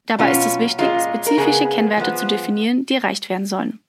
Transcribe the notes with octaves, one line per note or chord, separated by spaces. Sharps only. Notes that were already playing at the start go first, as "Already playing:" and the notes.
B2 F#3 C#4 F4
A#2 G#3 C#4 F4
A#4
C#3 G#3 B3 G#4
F3 G#3 B3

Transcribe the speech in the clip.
Dabei ist es wichtig, spezifische Kennwerte zu definieren, die erreicht werden sollen.